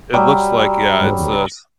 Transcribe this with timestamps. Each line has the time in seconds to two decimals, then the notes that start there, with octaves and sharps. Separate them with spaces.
0.14 F#3 G3